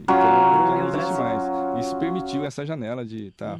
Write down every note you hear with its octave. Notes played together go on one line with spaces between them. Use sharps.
F#3 C#4 F4